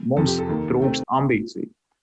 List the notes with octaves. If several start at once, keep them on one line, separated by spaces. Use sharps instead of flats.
F2 C3 F3 A4
G4
A4
D#2 D#3 A#3
C3 D#3 A3 C4 G5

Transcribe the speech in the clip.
Mums trūkst ambīciju.